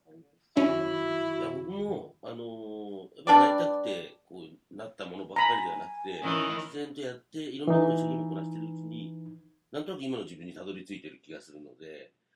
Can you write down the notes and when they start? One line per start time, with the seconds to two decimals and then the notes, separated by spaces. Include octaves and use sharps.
0.57 F#2 D#3 C#4 E4 F#4 B5
3.27 G3 D4 B4 D5
5.36 G#5 A#5 B5
6.22 D#3 E3 C#4
7.67 E3 D#4